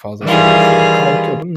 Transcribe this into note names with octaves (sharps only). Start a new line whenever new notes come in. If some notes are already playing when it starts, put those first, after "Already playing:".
D#3 E3 G3 F4 G#4